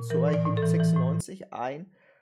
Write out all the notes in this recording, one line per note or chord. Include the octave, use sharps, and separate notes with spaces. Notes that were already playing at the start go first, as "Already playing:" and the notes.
Already playing: A#2
E3 A#4
A2
D5
A2
A4
E3
E3
A2